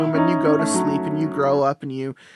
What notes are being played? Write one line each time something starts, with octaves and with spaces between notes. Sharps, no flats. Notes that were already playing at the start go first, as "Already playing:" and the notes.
Already playing: E4
C#4
D#4
C#4
A3
F#3